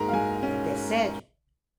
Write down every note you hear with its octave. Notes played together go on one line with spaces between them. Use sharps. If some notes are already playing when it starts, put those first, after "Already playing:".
Already playing: G#2 G#3 A#4 A#5
F5
G#2 G#5
C#4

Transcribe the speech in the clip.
que antecede